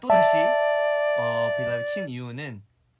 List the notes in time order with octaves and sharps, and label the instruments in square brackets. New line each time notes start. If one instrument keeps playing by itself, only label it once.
[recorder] D5 [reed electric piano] E5 A5